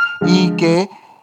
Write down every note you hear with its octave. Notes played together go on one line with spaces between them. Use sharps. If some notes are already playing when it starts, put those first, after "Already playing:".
Already playing: F6
D3 F3 G#3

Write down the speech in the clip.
y que